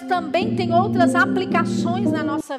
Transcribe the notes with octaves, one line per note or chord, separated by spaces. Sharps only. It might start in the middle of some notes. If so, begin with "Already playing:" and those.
Already playing: C4
G3
A#2
A#2
C4
G3
A#2
A#2
D#4